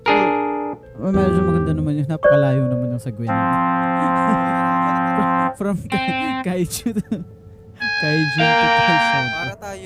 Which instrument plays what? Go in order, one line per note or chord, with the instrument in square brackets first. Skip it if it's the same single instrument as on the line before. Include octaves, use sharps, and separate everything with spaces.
[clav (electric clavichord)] D4 G#4 A#4
[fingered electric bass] E2 G#2 [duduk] G4
[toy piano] C5 D5 C#6
[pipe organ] F3 C4
[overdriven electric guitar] C4
[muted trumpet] G#5
[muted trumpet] A#3 [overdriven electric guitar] A#4 F5 [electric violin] G5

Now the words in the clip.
well medyo maganda naman yung napakalayo naman yung segue natin. So yun nga, balik na tayo. From kay Kaiju to Kaijin to Kai Soto. Para tayo